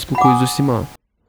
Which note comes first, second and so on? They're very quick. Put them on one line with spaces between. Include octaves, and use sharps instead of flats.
B5 F#5 D6 G#5 D#6